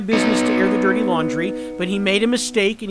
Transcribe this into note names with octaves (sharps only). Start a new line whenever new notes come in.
B3 D#4